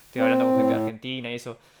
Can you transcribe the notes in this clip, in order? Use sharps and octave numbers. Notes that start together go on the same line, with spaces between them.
C4
A2